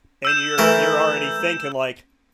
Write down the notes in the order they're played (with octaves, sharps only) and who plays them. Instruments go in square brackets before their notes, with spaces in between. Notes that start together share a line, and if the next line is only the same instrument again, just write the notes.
[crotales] E6 G6 E7
[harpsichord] E3 A3 A#4